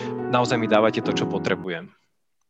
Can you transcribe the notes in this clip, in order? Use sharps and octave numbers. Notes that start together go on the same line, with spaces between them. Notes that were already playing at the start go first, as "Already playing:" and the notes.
Already playing: B2 G#3 B3 A4
F#4
D#4
E4
D#4
E4
F#2 E3 G#3 B3 F#4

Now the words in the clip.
naozaj mi dávate to, čo potrebujem?